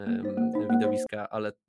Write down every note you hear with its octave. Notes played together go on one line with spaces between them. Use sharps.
A#3
D#4 C5
A#3
D#4 C5
A#3
D#4 C5